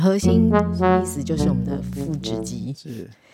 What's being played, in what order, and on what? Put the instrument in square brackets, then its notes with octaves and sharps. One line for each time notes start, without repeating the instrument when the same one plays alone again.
[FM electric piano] F2 F3 A3 [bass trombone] F#3
[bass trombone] G#3
F#3
[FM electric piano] C#2 B2 F#3 [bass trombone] D3
[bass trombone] C#3
C#3
A2